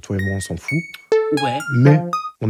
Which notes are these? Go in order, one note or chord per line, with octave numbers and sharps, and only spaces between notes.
A#6
C#7
A4
G#5
F6
F3
D#6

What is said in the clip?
toi et moi, on s'en fout. Ouais. Mais on